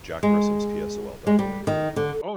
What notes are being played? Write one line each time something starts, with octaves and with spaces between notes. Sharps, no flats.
G#3
G#3
G3
D#3
D3